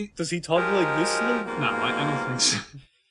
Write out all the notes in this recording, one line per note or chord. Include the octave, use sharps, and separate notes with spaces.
F3 F#3 G#3 D#4 G4 A#4
G#2 B2 F3 G3 A#3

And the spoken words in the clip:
Does he talk like this, love? No, I, I don't think so.